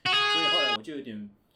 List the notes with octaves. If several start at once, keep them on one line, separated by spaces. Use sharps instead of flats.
F#4
G#4